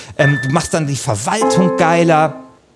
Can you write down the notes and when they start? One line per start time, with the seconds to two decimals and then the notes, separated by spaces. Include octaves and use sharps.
0.21 A6
1.41 C4 A4 G#5 C6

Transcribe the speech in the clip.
ähm, du machst dann die Verwaltung geiler.